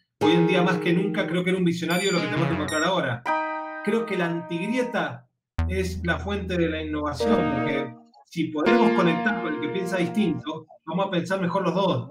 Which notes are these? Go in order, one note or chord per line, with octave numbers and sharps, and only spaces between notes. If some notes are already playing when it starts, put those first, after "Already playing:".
D#3 G#4
D7
G#3
C#3
F#2
A#6
D#4 G5 B5
E2
A#3 D#4 A#4 D5
A#3 F4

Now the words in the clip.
hoy en día más que nunca creo que era un visionario lo que tenemos que encontrar ahora. Creo que la antigrieta es la fuente de la innovación, porque si podemos conectar con el que piensa distinto, vamos a pensar mejor los dos.